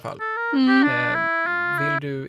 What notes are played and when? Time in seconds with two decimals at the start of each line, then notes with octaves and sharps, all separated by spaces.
0.20 A4
0.37 A#4
0.68 G4
0.83 D4
1.15 E4
1.46 F4
1.78 E4